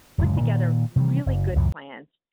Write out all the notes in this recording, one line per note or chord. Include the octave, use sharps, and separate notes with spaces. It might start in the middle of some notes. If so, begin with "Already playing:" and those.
D1 F#2 C#3 G#3
A#2 D#3
C3 D#3 E3 G3
F#1
C#2 F#2 A2 E3